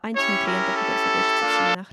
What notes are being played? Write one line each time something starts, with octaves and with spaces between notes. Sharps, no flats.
C#4 E4 G4 C#5
A#4
A4
A#3 D4 F4